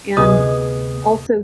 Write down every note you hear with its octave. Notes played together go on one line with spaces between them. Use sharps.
D2 C3 B3 G#4 D#5 D#6